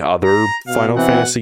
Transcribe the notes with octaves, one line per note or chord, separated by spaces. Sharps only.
A#5
B2 F5
E3 C4 F#5